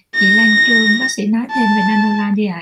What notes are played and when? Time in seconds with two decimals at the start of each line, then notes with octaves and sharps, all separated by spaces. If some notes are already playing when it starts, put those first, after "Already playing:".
0.16 A#6
1.51 A5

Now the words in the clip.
chị Lan Trương bác sĩ nói thêm về nanola đi ạ.